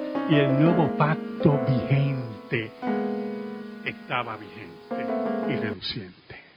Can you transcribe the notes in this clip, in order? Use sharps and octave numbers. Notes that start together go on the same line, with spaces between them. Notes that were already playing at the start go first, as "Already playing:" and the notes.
Already playing: C4 D4 D#4
C#4 D#4
D4 E4
C4 D4
G#3 A#3
C4
A3 B3
B3
G#3 A#3
A#3 C4
A3 B3
G#3 A#3
G#3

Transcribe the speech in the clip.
y el nuevo pacto vigente estaba vigente y reluciente.